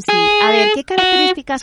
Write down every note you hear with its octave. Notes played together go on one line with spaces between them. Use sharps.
G#4
F#4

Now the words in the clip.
sí. A ver, ¿qué características